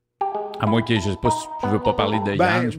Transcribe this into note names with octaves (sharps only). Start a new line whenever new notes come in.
G4
G#3
E4
A5
D#4
B3
A#5
A3
G2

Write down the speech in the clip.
À moins que, je sais pas si tu veux pas parler de Ben, Yann, je